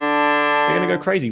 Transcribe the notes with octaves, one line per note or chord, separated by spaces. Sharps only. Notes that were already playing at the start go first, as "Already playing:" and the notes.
Already playing: D3 D4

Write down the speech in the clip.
They're going to go crazy.